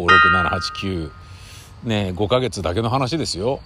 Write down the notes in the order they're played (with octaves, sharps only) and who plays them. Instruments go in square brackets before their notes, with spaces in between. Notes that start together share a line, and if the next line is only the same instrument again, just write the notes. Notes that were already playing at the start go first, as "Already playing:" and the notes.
[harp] D#6 F6 G6 A#6 B6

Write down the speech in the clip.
6、7、8、9、ね、5ヶ月だけの話ですよ。